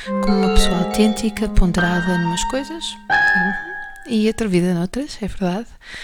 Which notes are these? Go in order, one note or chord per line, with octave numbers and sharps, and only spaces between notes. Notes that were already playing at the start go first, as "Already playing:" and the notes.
G3 C5
A4 F#5 F6
G#4 E6
A#3 C5 D#5 B6
G#3
C5 F#5
G#3
A#5 G6
G5 G#5 G#6 A6